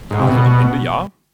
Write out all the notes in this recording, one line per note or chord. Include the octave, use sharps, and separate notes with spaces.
G#2
C3
B2